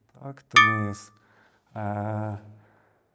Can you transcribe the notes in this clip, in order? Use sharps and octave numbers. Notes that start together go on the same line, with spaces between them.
D6 D#6 A6 C#7 D7